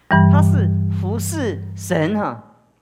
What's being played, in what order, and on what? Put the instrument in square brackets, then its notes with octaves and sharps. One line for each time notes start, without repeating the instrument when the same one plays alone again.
[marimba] G2 E3 G3